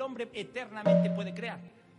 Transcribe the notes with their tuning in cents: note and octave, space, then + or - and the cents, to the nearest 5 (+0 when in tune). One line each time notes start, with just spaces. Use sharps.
F3 +5 D5 -10